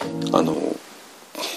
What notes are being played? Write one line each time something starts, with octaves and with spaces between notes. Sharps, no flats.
E3 A#3 C#4
E3 A#3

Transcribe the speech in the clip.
あの